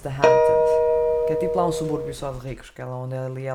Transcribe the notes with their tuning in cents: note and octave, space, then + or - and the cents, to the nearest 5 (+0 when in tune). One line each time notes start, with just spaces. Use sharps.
A#4 +40 D#5 +15